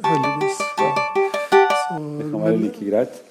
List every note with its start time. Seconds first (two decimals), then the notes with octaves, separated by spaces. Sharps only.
0.04 G4 A5 C#6
0.23 D5
0.41 G4
0.60 D5
0.78 G4 A5 C#6
0.96 D5
1.15 G4
1.34 D5
1.52 G4 F#5 A5
1.70 D5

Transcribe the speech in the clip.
Heldigvis. Ja. Så, det kan være like greit.